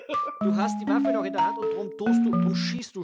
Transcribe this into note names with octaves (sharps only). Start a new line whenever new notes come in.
D6
G#3
G#5
C#4
E5
A#5
A4
A#3
F3